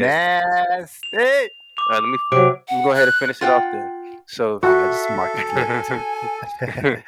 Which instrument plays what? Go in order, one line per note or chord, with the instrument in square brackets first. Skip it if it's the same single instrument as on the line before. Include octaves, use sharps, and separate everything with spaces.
[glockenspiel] F7
D6 F7
[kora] C3 F#3 [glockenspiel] D6 D7
[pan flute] F#5
F#6
[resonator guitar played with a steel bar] F4 F#5 G5
[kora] F#4 [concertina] A4 [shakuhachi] E5
[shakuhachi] G#5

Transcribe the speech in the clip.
nasty. All right, let me let me go ahead and finish it off then. So I just marked it. too.